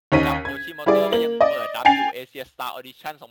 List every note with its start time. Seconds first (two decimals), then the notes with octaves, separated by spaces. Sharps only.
0.12 D#2 C#4 D#4 B6 D#7
0.45 G#6
0.86 G3 E4 G#4 D5
1.12 A#3 F#7
1.41 D5 D#5
1.85 G5 G#5 A6 C7 F7